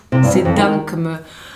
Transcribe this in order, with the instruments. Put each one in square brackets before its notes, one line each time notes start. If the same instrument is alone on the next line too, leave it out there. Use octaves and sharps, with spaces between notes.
[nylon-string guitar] C3
G2
F2
F2
D#3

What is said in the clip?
C'est dingue comme,